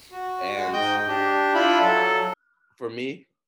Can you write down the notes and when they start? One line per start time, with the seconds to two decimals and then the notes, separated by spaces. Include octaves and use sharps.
0.12 F#4
0.55 G#3 F#4
0.73 G#2 D#5 G5 G6
1.08 D4 G4
1.54 D4 E4 F4 B5
1.81 F#3 A4